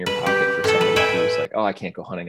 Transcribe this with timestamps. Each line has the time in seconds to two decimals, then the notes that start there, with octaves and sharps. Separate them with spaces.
0.06 B4
0.26 G4
0.64 A2 A4
0.81 B4
0.96 B4 E5 G5 G#5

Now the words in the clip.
your pocket for somebody who's like, oh, I can't go hunting.